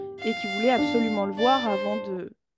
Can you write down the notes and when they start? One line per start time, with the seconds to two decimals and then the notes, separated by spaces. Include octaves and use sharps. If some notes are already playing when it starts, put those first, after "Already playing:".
Already playing: G4
0.20 F5
0.78 D4
1.38 D5
1.68 C5